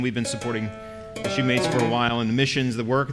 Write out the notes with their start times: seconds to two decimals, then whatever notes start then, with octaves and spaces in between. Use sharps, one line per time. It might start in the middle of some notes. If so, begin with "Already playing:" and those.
0.25 C#4
0.41 A3
1.16 A3
1.24 G3
1.57 F#3
1.64 E3
1.72 D3
1.79 E3